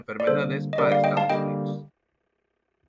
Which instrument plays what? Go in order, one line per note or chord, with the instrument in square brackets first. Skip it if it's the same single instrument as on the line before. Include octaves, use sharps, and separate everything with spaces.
[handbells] D5
[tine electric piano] D3 G3 A#3 [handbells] A4 C5
[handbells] D#5
[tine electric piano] D3 G3 A#3 [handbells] A#4 D5
[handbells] D5 F5
D#5 G5
F5 A5
[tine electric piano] D3 G3 A#3 [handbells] D#5 G5